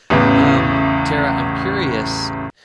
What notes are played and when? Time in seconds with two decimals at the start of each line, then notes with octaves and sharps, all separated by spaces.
0.10 A1 E2 A2 C#3